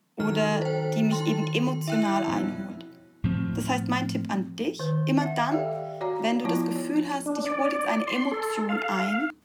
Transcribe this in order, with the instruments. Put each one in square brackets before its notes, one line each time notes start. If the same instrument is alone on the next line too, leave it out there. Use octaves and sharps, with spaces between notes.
[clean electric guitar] D#3 F#3 [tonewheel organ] A4 [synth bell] F6
[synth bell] C5 G5
G5 C6
[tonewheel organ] E4 [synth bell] E5 G5 F#6
[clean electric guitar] F2 B2 C#4
[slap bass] A2 F3 C4
[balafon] D#3 B4
E5 F#5
G4 A4 D5 E5 F5 G5
F#4 C#5 D5 F5 A#5
F3 B3 E4 F4 C#5 A5
C#5
[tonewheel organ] D4
D5
C6
A4
F5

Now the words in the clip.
oder die mich eben emotional einholt. Das heißt, mein Tipp an dich, immer dann, wenn du das Gefühl hast, dich holt jetzt eine Emotion ein,